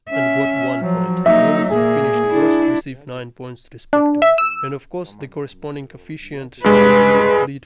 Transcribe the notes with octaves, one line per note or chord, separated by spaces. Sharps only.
C#4 E5
F3 F#3
A#3 D#4 E5
A#2 A#3 G#4
D4 E4
D4
E5
E6
G2 G#3 B4